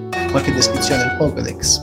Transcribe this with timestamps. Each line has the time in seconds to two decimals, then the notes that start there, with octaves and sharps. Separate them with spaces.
0.12 F2 F3 F#4
0.29 F#4
0.44 F#2 F#3 F#4
0.60 C#5
0.76 G2 G3 F#5
0.91 F#5